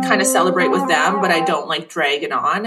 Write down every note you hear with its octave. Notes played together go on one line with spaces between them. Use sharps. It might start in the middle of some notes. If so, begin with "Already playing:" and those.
Already playing: C4
C4
C#4
C4
C4
C#4
C4
C4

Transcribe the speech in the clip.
kind of celebrate with them, but I don't like drag it on.